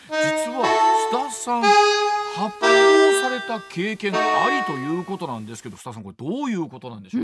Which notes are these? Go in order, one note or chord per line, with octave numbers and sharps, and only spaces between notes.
D#4
E4 F#4 A4
G#4
A#3 E4 G4
A3 D#4 F#4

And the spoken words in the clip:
実は須田さん発砲された経験ありということなんですけど須田さんこれどういうことなんでしょう？